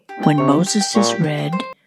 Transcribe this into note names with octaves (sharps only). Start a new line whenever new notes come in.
G4
G5
C3 C#5
G4
G4
G5
A#2 C#5
G4
G4
G5
C5